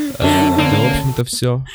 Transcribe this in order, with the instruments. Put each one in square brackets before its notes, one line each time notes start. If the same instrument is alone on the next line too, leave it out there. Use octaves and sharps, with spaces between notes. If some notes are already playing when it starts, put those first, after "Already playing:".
[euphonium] F#2 [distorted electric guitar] D3 [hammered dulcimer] F#3 A4 E5
[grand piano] D3 [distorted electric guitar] A#3 [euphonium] C#4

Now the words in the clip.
А, Да, в общем-то, все.